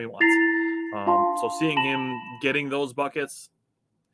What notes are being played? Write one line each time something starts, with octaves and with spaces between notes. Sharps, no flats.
E4 A#5 A6 A#6 C7 F7
D4 F4 F5 A5 C6
A5 B5 A#6 E7 F#7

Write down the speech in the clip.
he wants. Um, so seeing him getting those buckets,